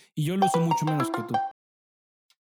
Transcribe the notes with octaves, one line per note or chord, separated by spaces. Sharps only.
G5
B4
A#5
C4
E4
F4
G5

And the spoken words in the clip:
Y yo lo uso mucho menos que tú.